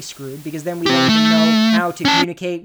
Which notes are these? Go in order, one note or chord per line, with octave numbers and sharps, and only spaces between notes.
C4 G4
A3
C#4 A5